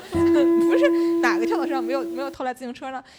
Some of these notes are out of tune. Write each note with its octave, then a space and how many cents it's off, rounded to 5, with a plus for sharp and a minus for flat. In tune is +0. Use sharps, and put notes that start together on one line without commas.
E4 +35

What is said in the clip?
不是哪个跳蚤市场没有没有偷来自行车呢？